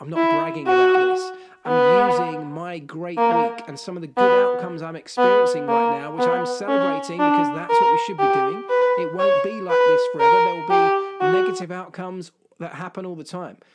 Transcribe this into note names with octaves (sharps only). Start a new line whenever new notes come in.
E4
F#4
B3
A#3
B3
B3
A#3
B3
C#4
D4
A#4
G4
B4
C#5
B4
A#4
G4
F#4